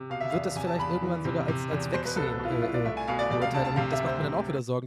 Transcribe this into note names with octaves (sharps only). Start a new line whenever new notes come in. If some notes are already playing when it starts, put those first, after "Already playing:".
Already playing: C3
B2 F5
E5
F5
E2
C3 G#5
A5
E2 B5
E3
C3
C3
E2
B2 C5
B4
C2 A4
A4
B2
F4
E4
C2 F4
D5
A3 E5
G#5
B2 F5
D5
C3 D5
F5
D2 A5
A5
C3 F5
E5
D2
C5
C3